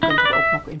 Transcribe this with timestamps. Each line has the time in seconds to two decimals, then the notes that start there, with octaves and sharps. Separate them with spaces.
0.03 E4
0.10 D#5
0.18 B4
0.25 D5
0.33 E5